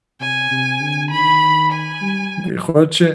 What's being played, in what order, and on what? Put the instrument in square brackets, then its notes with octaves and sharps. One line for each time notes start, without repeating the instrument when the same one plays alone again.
[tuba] C3 [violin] G#5
[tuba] C3
D3
[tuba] D#3 [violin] B5
[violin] G#5
[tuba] G3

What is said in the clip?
יכול להיות, ש...